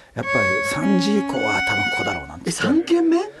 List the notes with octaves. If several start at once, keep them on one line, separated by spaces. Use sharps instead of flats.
C#5
C#4
F#5